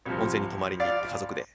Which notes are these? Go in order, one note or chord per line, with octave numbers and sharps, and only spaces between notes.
C2 C3 F3
D5 F5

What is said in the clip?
温泉に泊まりに行って家族で。